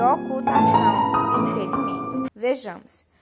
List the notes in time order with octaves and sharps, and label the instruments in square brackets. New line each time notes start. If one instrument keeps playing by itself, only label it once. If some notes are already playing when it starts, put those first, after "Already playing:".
Already playing: [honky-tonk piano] A#2 G3 C4 G#5
G#5
A2 E3 A3 C#4 A5
A#5
B5
D#6
E3 A3 C#4 D6
D6
C4